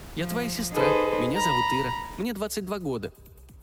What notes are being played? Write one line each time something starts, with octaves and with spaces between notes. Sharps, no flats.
F3
D#4 G#4 A4 B4 C5
A#5 B5